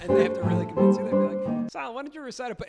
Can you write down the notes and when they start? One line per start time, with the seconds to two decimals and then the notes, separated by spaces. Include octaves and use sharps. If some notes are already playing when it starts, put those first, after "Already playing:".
0.08 A3 D4 G4 C5
0.42 A2 F3 A3 D4 A4
0.77 G3 A#3 D#4 A4 C5
1.11 G3 D4 G4 C5
1.45 D#3 A#3 D#4